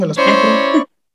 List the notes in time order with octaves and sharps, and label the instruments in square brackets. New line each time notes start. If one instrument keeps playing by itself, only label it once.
[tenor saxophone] C#4 [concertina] E4 D5 C#6 [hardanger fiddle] C5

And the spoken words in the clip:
a las 4. Un